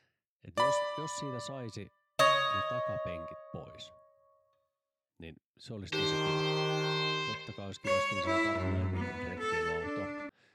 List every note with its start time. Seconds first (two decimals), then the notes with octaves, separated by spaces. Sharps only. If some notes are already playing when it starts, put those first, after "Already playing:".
0.57 D5 B5
2.19 C#5 D#5
5.93 D#3 D4 G4 C5
7.85 C#5
8.25 E4
8.58 F#2
8.95 B3
9.38 A4
9.82 D4